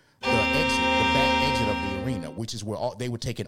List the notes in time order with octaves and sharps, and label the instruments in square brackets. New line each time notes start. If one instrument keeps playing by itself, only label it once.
[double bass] D#2 C4 [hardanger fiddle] G4 A#4 [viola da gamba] C5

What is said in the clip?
the exit, the back exit of the arena, which is where all, they were taking